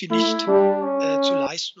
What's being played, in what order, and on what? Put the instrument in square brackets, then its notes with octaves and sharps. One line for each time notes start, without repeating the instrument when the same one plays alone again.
[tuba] A3 [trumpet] E4
[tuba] G3 [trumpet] D4
[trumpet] C#4